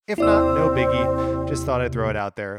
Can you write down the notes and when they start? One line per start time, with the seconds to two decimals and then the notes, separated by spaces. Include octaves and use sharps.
0.18 D#2 C3 C4 E4 D5 E6